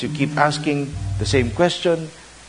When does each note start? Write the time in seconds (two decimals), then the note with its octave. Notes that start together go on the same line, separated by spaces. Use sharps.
0.05 D3 D#3 C#4 D4
0.93 A#1 G2